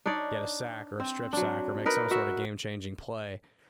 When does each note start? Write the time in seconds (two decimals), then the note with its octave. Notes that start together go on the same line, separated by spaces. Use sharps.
0.06 D4 D#4 C#5 D5
1.00 C4
1.33 F#3 D4
1.86 D#4 A#4 B4
2.11 F#4 E5